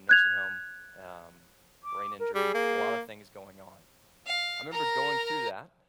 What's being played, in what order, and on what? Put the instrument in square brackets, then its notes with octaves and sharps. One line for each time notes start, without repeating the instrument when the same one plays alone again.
[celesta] F#6 G#6 F7
[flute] D6
A#4
[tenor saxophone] G3 [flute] G#4
[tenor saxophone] A#3
[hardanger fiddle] F5
A#4 A#5